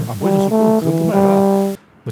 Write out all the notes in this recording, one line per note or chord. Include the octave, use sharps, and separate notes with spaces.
G3
A3
E3
G3